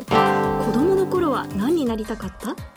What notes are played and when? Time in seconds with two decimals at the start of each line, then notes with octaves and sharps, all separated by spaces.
0.11 G2 D3 C4 G4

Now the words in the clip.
子供の頃は何になりたかった？